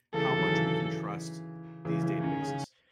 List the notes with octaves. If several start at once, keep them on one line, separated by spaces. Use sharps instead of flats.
C#3 E3 A4
E3 G#3
D#3 F#3
C#3 E3
C#3 E3
C#3 E3
D#3 C#4
D#3
C#3